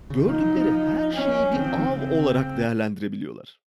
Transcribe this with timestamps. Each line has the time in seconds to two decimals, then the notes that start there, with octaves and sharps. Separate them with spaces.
0.10 C#3
0.19 D#3
0.28 F3 D#4
0.39 F#3
0.50 F#3
0.60 F3
1.13 C#4
1.55 C#3 C4
1.60 D#3
1.66 F3
1.76 D#3
1.87 C#3
1.97 C4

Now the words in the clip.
Gördükleri her şeyi bir av olarak değerlendirebiliyorlar.